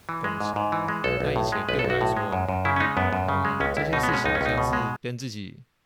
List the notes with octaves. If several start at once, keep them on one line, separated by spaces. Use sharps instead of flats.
E3
G#3
G#2
G#2
E3
G#3
B1 A4
B1
A2
G#3
B1 B4
A4
B1
F#4
A2
G#3
F#2
F#2
C#3 E4
C#4
G#3 D#4
F#2 B3
F#2
C#3
G#3
C#2 C#4
C#2 E4
B2 D#4
B3
G#3 C#4
C#2 D#4
C#4
C#2 D#4
B2
G#3